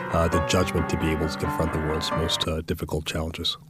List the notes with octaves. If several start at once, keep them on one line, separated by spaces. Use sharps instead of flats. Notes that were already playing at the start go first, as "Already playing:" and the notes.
Already playing: B1 A#2 F#3 B4 C5
B1
B2 C#5
G3
C#2
C#2
G2
D3
A1
A1
G#2 D5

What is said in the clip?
the judgment to be able to confront the world's most difficult challenges.